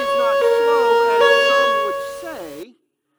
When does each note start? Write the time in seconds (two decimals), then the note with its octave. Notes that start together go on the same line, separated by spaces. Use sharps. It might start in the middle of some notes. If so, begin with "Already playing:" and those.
Already playing: C#5
0.41 A#4
1.21 C#5